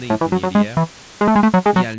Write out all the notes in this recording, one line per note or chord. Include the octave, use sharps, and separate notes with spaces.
A2
E3
F#3
F#3
G#3
E3
G#3
A3
G#3
A3
F#3
G#3
F#3